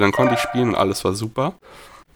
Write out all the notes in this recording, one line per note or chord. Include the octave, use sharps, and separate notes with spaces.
D5 F5 F#5 A#5 D6